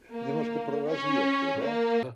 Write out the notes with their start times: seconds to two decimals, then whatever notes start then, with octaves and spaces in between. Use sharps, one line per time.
0.15 A#3
0.89 C#4
1.63 A#3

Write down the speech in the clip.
немножко про разведку, да? да.